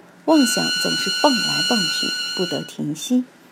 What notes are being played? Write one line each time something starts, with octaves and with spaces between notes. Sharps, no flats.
F6 F#6